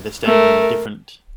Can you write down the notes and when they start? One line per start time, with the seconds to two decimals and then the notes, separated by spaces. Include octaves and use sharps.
0.24 A3 A#4